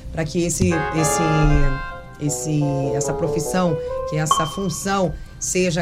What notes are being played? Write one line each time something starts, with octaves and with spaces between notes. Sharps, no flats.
F#4 G#4 C5 C#5
F2 A2 G#4 D5 F5 F6
C5 F5
B2
F3
A2
C#3
D3
B2
B4
C5
C#6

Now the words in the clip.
para que esse, esse, esse, essa profissão que essa função seja